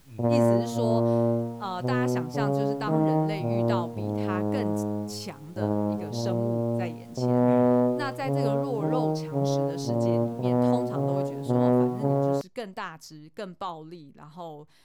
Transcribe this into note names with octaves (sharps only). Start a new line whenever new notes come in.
A#2
A#2
B2
C#3
D#3
A#2
G#2
G#2
A#2
B2
C#3
D#3
C#3
A#2
B2
C#3
B2
C#3